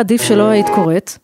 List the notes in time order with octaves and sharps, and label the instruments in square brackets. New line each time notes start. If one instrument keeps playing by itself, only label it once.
[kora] B2 E3
[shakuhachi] C5
G#5
[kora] A#3 G#4 C5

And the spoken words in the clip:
עדיף שלא היית קוראת,